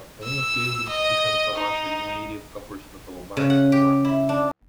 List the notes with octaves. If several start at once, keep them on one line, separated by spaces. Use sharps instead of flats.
E6
D#5
D#4
C#3
F#5
G4
E4
D4